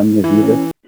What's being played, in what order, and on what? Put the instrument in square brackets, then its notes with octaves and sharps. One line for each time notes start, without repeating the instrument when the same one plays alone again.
[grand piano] E3 [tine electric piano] E4
[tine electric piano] C#4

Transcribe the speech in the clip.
a minha vida